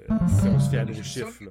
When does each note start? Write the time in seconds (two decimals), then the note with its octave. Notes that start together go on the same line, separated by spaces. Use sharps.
0.10 A3
0.21 F3
0.31 G2
0.42 G3
0.52 C#3